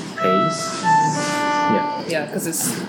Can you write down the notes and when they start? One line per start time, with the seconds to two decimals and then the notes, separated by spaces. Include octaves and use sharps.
0.18 E5
0.84 A5
1.15 D4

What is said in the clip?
place. Yeah. Yeah, because it's